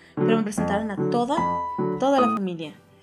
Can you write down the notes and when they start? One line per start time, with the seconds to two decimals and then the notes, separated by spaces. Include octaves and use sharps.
0.17 D3 F#3
0.58 F2
0.97 D3 F#3
1.37 F2 B5
1.78 D3 F#3
2.18 A2 D#6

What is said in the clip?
pero me presentaron a toda, toda la familia.